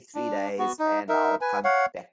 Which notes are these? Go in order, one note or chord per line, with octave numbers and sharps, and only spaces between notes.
D4
B3 F#4
D#4
D#4 A#4 E5
B4 G#5
C#5 F5 F#5